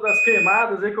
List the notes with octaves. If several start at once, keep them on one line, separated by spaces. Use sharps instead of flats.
D#7